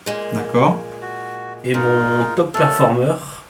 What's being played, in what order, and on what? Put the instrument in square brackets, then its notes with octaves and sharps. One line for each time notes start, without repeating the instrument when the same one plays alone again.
[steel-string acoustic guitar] A#2 G#3 A#3
[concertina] F#4
[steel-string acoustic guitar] G#2 [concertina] D#4 F4 A#4
[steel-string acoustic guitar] D#3 F#3 [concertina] A3 F6 [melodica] A4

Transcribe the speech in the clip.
d'accord. et mon top performer